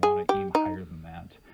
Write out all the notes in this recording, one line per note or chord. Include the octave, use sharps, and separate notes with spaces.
G#4
G4
D#4